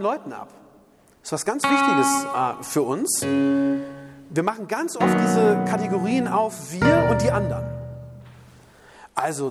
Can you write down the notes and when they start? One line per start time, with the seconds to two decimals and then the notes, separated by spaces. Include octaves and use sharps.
1.64 C#4
3.22 C#3
5.00 F#2 B2 D#3 F#3 A#3 B3
6.82 D#2 B2 E3 A#4 D5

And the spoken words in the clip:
Leuten ab. Das ist was ganz Wichtiges äh, für uns. Wir machen ganz oft diese Kategorien auf wir und die anderen. Also